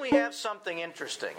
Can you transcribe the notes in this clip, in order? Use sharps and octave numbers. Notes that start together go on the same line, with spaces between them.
D4 C#5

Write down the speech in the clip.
we have something interesting,